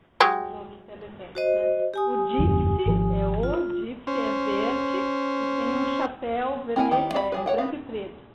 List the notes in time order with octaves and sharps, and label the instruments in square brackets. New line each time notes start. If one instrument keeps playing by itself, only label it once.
[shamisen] F#3 G#3 G4
[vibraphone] F#4 C5 D#5
G4 G#5 D#6
[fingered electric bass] F#1 E2 G2
G#1 F3
[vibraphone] F4
[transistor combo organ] C#4 C5
[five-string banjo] C4 E4 A#4 F#5 G#5
D#3 E4 G4
C4 F#4 D5 D#5 B5
G3 G#4 B4
C#5 F#5 G5
B3 F5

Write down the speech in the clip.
os outros teletubbies. Né? O Gypsy é o Gypsy é verde e tem um chapéu vermelho, é, branco e preto.